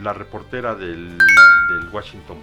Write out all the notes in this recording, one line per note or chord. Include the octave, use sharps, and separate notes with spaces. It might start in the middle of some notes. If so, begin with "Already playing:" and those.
G6
C#7
F6